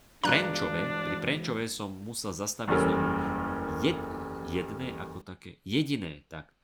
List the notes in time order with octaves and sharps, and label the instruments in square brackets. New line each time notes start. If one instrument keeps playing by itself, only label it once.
[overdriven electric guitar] E2 G#3 [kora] G2 F4 [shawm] D4 [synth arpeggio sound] A#5 F#6
[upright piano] F#1 E2 G3 C#4 A4 A#4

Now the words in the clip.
prenčove, pri prenčove som musel zastaviť znovu. Jed, jedné ako také, jediné, tak.